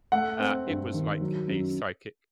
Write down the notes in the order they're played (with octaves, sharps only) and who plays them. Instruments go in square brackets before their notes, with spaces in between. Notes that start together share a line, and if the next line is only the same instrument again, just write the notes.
[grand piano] A3 F#5
C4
G2
D#3
F#3
F#2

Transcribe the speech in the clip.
Uh, it was like a psychic